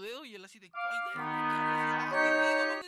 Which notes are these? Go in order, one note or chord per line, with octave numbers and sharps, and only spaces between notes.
F5 D6
D#3 B3
D#4 G4 C#5